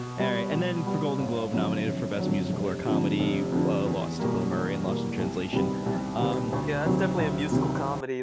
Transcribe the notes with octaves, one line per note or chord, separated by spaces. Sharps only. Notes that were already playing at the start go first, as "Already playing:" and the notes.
Already playing: B2
G3 B3
B2
G3 B3
G1
F2 D3 F#3
G1
F2 D3 F#3
F1
F2 D3 F3
F1
F2 D3 F3
E2
B2 G3 A#3
E2
B2 G3 A#3
C2
C3 D#3 G3 B3
C2
C3 D#3 G3 B3
D2
C3 D#3 F#3
D2
C3 D#3 F#3